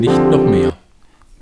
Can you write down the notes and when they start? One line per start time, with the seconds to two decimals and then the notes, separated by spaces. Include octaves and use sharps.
0.01 F4
0.07 D3 F3 C4 G4
0.26 G4
0.45 G4